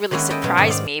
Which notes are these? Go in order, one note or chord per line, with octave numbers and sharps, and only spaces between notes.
D#3 G#3 A#3 C#4 E4 F#4
E4 A4 D#5 G5
B2 F#3 G#3 D#4
G#2 D#3 C#4 D#4
D5 F5